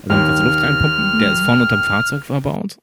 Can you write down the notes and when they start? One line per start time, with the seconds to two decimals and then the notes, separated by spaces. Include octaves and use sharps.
0.10 D#2 D#3 F6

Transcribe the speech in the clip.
Also dann kannst du Luft reinpumpen. Der ist vorne unterm Fahrzeug verbaut.